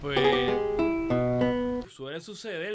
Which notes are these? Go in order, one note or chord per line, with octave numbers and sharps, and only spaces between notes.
B3 G4
G#4
G4
G#3
E4
B2
B3